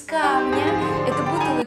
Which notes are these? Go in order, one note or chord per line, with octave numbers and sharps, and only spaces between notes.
G3
D#4 G4
C4
G#2 G#4
F3 G#4
D3 C5
D4
D3 D5
G3 G5
A#5
D#4 G#5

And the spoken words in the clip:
камня, это бутовый